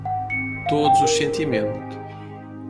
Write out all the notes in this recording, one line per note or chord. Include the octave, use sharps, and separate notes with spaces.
F#5
C#7
F5
G5
A#4
C5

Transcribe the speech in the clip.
todos os sentimentos,